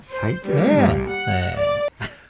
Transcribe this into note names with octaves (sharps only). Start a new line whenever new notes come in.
C5
G3
F#5
D5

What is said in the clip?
最低だよ、ねこれ。え